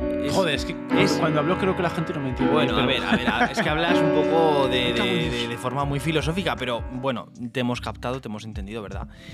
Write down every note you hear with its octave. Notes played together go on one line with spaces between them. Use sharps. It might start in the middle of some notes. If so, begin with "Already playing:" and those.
Already playing: B2 F#3 D4 F#4
F#2 D3 B3
E2 E3 B3
F#2 F#3 D4 F#4